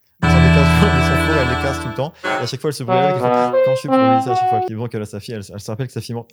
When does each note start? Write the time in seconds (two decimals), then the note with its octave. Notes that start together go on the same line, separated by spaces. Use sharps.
0.23 E2 D3 D4 E4
2.24 G#2 C3 F#3
2.88 F#3
3.20 B2
3.53 C5
3.89 C4
4.27 F#4